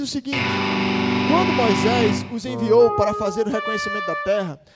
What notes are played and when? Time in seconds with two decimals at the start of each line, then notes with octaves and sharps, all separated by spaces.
0.33 G2 B2
2.46 A#2
2.79 G#4
3.55 D5